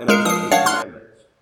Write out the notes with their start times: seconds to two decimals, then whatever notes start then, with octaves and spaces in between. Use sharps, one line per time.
0.08 G#3 F4 A#4 C#7
0.25 F3 D#6 C7
0.51 C#5 F5 F#5 A5 C7
0.66 C6 F6 F#6